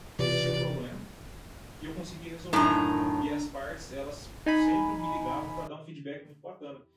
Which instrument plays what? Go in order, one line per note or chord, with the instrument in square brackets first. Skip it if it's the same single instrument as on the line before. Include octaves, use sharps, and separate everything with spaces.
[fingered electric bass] C3 E3 [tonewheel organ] F4 G4 B4 [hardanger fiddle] D5
[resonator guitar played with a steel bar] F#2 A2 D#3 [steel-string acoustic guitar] D4 A#5
[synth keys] D#4 G#5 B5